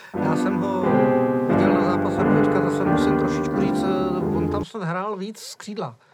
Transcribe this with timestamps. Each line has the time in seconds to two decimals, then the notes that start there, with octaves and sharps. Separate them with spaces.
0.14 G2 F3 B3 D4
0.82 B2 G#3 C4 G4
1.49 G1 G2 F3 G#3 D4
2.17 G1 G2 D3 G#3 D4
2.85 D#2 D#3 B3 D4 G4
3.53 D2 C3 G3 D4 F4
4.20 F2 D3 F3 G#3